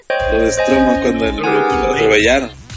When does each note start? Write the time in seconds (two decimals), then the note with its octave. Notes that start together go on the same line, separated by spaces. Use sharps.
0.10 C5 C#5 D#5 G5
0.57 C5 D#5 G#5
0.76 C#4
1.44 G4 G#4 A#4 B4 F#5 G#5